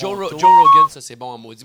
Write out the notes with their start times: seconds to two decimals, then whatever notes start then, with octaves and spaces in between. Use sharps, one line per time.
0.43 A#5
0.65 C#6